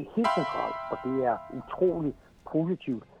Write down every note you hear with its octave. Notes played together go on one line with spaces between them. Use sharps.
E5 F5 G5 B5 C6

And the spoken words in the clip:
er helt centralt, og det er utrolig positivt.